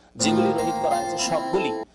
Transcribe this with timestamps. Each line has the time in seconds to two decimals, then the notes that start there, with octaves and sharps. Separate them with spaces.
0.20 A2 D#3 F3 C4
0.37 A#3
0.58 C5 G5 A#5
0.91 F3 C5 A5 C6
1.19 C4 E4
1.53 A4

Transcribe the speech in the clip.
যেগুলি রহিত করা হয়েছে সবগুলি,